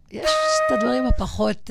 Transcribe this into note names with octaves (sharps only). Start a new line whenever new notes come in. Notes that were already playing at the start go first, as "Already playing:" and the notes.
D#5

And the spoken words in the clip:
יש את הדברים הפחות...